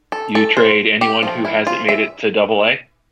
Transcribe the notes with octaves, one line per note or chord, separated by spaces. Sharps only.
A4
A4
C5
G4
F3 A3 C4 F4
E4
F4
E5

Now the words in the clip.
you trade anyone who hasn't made it to Double A,